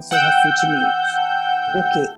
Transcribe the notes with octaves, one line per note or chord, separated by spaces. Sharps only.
F#5 G5 E6 G6